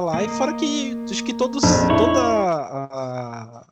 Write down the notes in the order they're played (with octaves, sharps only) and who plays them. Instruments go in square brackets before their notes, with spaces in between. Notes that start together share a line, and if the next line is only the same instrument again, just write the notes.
[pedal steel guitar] A#3 D#5
[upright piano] A#1 F2
[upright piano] D#4 E4 [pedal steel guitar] C#5 B5 C#6